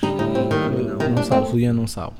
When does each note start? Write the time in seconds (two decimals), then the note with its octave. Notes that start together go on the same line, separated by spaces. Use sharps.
0.03 G3 D#4
0.19 A2 D#4
0.35 A2 C4
0.51 D#3 A#3
0.67 G3
0.84 A2
0.99 A2 D#3
1.16 A#3 D4
1.32 A3 C4